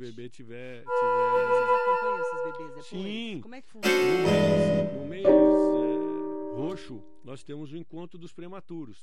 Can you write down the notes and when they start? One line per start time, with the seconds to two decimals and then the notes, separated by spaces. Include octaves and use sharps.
0.87 B4 A5 B5 F6
3.83 C#4 D4 F#4 A4 C5 C#5
4.24 E2 G2 G#3
5.25 D#4 G4 C#5 D5